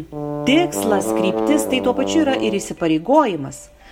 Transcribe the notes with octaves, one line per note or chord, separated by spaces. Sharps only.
D3
G2
A2
A2
G2
G2
A2